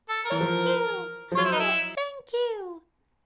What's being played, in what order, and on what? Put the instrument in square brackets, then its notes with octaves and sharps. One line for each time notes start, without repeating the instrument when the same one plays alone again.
[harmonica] A4
A#4
[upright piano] E3
F3
F3
[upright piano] F#3 [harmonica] F4
[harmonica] E4
D#4
E4